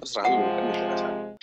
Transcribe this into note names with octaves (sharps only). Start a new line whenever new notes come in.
C3 F3 G#3 F#5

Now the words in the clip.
terserah lu kan gitu kasarnya.